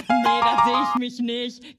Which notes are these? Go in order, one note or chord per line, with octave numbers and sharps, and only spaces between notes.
F5 G#5
G#5 C6
A#5 D6
A#5 D6
C6 D#6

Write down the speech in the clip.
Nee, da sehe ich mich nicht.